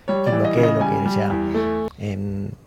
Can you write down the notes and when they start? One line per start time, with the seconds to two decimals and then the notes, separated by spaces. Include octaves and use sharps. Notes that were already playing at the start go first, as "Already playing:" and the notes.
0.08 G3 C#5
0.27 D5
0.32 E3
0.45 D#5
0.57 C#3
0.63 D#5
0.81 G3 G#5
1.06 G3
1.30 E2
1.54 A3